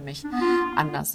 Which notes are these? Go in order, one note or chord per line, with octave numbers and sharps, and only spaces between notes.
D4
B3
F4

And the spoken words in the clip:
mich anders.